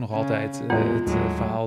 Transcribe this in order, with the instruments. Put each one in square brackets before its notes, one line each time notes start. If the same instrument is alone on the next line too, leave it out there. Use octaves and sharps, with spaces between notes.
[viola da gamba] C#3 C#4
[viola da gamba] E2 G#3 [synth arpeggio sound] A2 G3 B3 [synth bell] F4
[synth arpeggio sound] D#2 [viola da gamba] A2 F#3 G#3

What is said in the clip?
nog altijd uh, het uh, verhaal